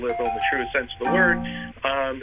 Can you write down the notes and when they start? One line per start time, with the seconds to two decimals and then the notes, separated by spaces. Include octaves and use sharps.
0.09 F5
0.25 G5
0.41 G5
1.05 F3 A#3 D4 G5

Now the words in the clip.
liberal in the truest sense of the word, um,